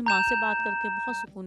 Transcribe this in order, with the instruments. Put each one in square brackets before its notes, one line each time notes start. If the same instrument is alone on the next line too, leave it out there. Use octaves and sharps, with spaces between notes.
[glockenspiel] A#5 G6 E7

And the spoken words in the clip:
माँ से बात करके बहुत सुकून